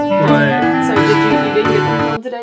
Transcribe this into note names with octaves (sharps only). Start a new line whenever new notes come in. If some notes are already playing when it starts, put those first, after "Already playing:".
Already playing: D4
G3
A3 D4
B3
E3
C4
D3 E4
E4
C4 D4
D3 F#4
E4
D3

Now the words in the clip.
but. So did you? You didn't get them filled today.